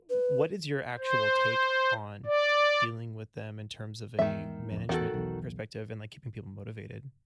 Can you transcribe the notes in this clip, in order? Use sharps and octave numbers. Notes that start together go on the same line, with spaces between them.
B4
C5
D5
E2 G#2 D#3 E5
D1 G#1 F2
E2 D#3 F#4 A4
B1 E2